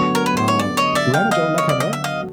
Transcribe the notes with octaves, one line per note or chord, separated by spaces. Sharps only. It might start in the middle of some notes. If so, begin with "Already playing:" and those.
Already playing: D3 F#3 B3 C#5
A#4
B4
C5
C#5
D5
C#5 D#5
D5 E5
F5 G5
D#5 F5
C#5
D5
D#5
E5
D#5 F5